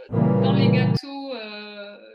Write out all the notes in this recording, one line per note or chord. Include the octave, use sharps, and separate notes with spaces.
A#2 C#3 E3 G3 A#3